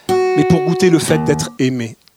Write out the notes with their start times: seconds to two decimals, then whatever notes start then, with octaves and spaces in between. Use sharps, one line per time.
0.09 F#4
1.08 D#2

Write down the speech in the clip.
mais pour goûter le fait d'être aimé